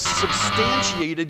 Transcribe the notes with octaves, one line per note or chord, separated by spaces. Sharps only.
F2
F#2
G2
G#2
G2